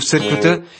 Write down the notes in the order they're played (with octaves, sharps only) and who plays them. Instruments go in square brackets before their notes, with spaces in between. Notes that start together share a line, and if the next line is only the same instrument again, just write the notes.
[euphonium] G#2 [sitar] G#3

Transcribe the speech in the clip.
в църквата